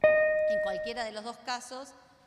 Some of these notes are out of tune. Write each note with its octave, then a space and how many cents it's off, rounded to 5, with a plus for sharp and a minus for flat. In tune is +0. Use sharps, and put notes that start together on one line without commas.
D#5 -15